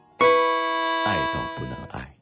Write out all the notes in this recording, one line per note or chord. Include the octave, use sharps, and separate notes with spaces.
E4 B4 C#6